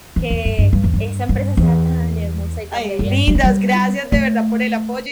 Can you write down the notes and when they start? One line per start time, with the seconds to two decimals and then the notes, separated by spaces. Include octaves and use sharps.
0.16 E3
0.30 E2
0.45 G2
0.59 G2
0.73 G2
0.84 E2
0.94 G2
1.29 G2
1.57 E2
2.99 G2
3.28 G3
3.35 A3
3.43 G3
4.12 A3